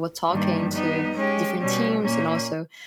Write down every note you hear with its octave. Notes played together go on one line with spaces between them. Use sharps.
G2 D#3 G3 A#3
G3 B3 D#4
G#3 C#4 G4
B2 G3 C#4
A#2 A#3 C#4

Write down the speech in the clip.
were talking to different teams, and also